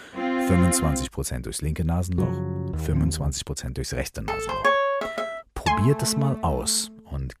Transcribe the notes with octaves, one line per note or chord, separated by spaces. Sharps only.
C4 F4
F#2 C#3 F3 F#3
D#2
A2 F3 C4
D#2
A4
C5
C#5
E5
E5
A3 G#5 C6